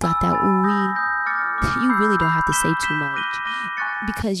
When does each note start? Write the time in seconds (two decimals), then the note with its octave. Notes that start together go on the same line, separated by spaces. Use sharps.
0.02 G#5 B5 E6 A6
0.33 G#5 B5 E6 A6
0.64 D#6 G6 A#6
0.95 D#6 G6 A#6
1.26 D6 F6 A6 C#7
1.58 D6 F6 A6 C#7
1.89 B5 E6 G6 C7
2.21 B5 E6 G6 C7
2.52 G6 B6 E7 G7
2.83 G6 B6 E7 G7
3.14 D6 F#6 A#6 D#7 G7
3.45 D6 F#6 A#6 D#7 G7
3.77 G#5 C#6 F#6 A6 C#7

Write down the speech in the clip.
got that ooey, you really don't have to say too much because